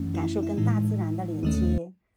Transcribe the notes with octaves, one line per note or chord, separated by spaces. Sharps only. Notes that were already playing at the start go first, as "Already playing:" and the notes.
Already playing: F#2 E3 A3 C#4
E4
E4
A2 E3 G#3 D#4
D#2 D#3 A3 C#4 D#4